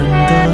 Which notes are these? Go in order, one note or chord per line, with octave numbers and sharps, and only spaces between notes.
F#4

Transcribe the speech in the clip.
的